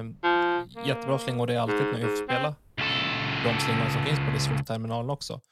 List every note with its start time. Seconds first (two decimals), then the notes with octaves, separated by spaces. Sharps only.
0.24 F3
0.76 A#3
1.67 G#2
2.02 G#2
2.29 C4
2.78 C#2 A4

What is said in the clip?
Jättebra slingor det är alltid när jag får spela de slingorna som finns på discgolfterminalen också.